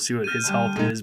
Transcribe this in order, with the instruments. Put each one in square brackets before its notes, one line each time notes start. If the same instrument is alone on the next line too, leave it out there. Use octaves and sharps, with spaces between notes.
[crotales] F6 G6 D#7
[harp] D3 G3
[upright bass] A#2 [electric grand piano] G#3 D#4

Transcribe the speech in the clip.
see what his health is,